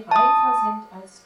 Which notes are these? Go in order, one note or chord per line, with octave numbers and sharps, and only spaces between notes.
A5 D#6